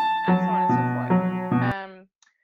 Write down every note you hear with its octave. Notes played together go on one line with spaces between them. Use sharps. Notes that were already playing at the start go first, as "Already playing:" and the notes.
Already playing: A5
F#3
B2
F#3
B2